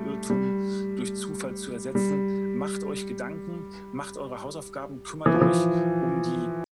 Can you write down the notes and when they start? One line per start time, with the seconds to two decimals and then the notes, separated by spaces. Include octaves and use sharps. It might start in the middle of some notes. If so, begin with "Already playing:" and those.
Already playing: G3 A3
0.30 G3
1.95 G3
5.26 E3
5.34 F3
5.41 E3